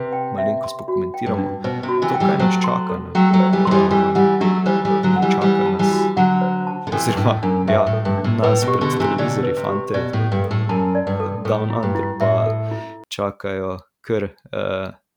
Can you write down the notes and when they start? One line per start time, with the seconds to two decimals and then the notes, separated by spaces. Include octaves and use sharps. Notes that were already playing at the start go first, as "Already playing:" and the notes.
Already playing: C3 B4
0.13 G5
0.38 E5
0.64 C6
0.88 F#4
1.14 G5
1.26 G2
1.38 D4
1.64 B2 C5
1.83 C3
1.89 F#4
2.02 C3 E3
2.14 G5
2.20 E3 G3
2.39 F#3 A3 C5
2.64 C6
2.90 A4
3.15 F#3 A3 G5
3.33 F#3 A3
3.40 C5
3.53 E3 G3
3.65 F#3 C6
3.71 E3 G3
3.91 E3 G3 A4
4.15 E3 G3 F#5
4.40 F#3 A3 D4
4.66 E3 G3 C5
4.85 E3 G3
4.91 A4
5.03 D3 F#3
5.16 F#5
5.22 E3 G3
5.41 E3 G3 C5
5.66 A5
5.79 E3 G3
5.92 F#4
6.17 D3 F#3 F#5
6.41 C5
6.67 A5
6.87 D3
6.92 C3 E3 A4
7.09 G2
7.17 A2 D4
7.42 F#2 D4
7.67 G2 E5
7.87 A2
7.93 A4
8.05 G2
8.18 D4
8.24 A2
8.42 A2 B4
8.62 B2
8.68 G4
8.81 B2 D3
8.93 G4
9.00 C3 E3
9.18 B2 D3 D5
9.43 B4
9.57 C3
9.69 G4
9.94 B2 D5
10.13 A2
10.19 A4
10.32 G2
10.44 A4
10.51 A2
10.69 F#2 A5
10.95 D5
11.07 G2
11.20 A4
11.45 A2 A4
11.70 E4
11.83 G2
11.95 E4
12.21 A2 E5
12.46 A4
12.71 E4